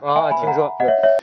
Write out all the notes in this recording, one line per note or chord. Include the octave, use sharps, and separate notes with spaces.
E5 G#5
G#5 B5
F#5 A#5
D#5 F#5
C#5 E5
C#5 E5